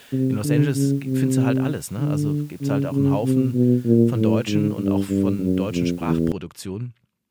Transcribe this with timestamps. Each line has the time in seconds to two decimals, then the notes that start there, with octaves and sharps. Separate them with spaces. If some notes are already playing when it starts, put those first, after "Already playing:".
0.12 C3
0.44 D3
0.74 C#3
1.06 C3
1.99 D3
2.61 C#3
2.91 C#3
3.23 C3
3.54 B2
3.85 A#2
4.15 A2
4.47 G#2
4.78 G2
5.09 G2
5.39 F#2
5.71 F2
6.01 E2